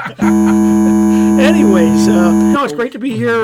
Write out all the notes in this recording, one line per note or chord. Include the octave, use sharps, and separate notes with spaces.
G#3 E4